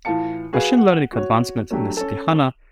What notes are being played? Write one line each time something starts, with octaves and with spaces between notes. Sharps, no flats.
A2 E3 F4 A5 C#7
F#4 G#4 B4 F5
F#5
F#4 C#5
F#3 A3 D4 G4
C#4 A4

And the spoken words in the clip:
Machine learning advancements in SAP HANA